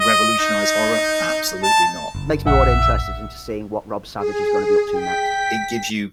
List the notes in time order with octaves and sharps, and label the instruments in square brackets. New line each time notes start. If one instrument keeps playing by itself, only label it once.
[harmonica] D#5
D#4
A5
[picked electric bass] F#1
[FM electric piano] A#1 [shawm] E5 [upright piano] F#5
[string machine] G#4
[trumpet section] G5 [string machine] B6